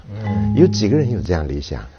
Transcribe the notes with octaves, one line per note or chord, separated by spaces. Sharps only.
G#2 G#3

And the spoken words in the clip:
嗯。有几个人有这样理想？